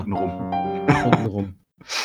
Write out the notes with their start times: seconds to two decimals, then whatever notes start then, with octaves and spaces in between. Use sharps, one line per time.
0.15 F#2 F5
0.39 F#2
0.52 G5
0.64 G3
0.88 D3 F#5
1.01 F5